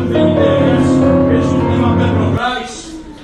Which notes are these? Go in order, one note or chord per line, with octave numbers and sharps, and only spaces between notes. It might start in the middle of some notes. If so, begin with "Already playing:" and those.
Already playing: G1 F2 C#3 F3 F4 F5
F2 D#4 D#5
C#3 C#4 C#5
F3 C4 C5
G1 C4 C5
F2 C#4 C#5
C#3
F3
A#3 A#4
G1
F2
C#3